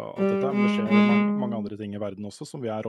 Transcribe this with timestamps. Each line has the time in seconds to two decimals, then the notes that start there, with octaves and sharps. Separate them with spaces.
0.17 G3
0.53 G#3
0.88 G#3